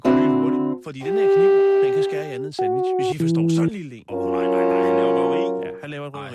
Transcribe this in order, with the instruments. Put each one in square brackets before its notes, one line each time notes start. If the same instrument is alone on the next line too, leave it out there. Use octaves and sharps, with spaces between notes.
[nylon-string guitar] D3 C4 D4 E4 F#4
[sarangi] G4
[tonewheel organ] F#4
E3
[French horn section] F#3 C#4 F4 A#4